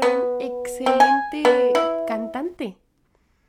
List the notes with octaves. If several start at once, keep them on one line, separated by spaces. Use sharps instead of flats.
B3
C4
G#5
B3
E4